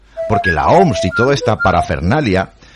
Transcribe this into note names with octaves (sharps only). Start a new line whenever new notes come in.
E5
F5
G#6
B5
F5
E5
F6
E4
B4
F6
F5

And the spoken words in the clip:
Porque la OMS y toda esta parafernalia,